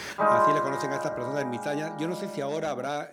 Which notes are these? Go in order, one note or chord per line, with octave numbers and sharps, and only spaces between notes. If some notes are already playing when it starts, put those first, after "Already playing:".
G3 G#3 D#4 F4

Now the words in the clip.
Así le conocen a estas personas ermitañas. Yo no sé si ahora habrá